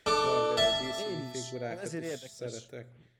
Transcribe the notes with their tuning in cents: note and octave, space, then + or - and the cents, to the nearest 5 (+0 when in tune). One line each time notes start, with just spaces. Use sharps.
D4 +30 A4 +0 D6 +0
E5 +5 A5 +0